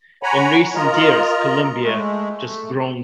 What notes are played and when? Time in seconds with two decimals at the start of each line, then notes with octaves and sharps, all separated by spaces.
0.23 C#5 F#5 G#5 A#5 B5
0.75 F4 A#4 D#5 A#5
1.82 G#3 A3
2.38 A3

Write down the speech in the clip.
in recent years, Colombia just grown